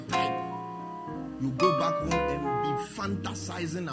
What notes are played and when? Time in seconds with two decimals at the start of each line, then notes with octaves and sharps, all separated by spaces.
0.13 F4 F#4 C5
0.52 B5
1.60 D5 C#6 D#6
2.11 F4 B4
2.45 G#4